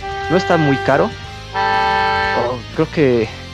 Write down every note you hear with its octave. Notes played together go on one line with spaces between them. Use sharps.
G4
G3 A4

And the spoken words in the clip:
No está muy caro. Oh, creo que,